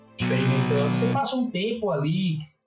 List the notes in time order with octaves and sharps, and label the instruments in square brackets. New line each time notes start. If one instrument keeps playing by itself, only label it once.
[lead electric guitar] B2 F#3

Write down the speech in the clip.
experimentando. Você passa um tempo ali,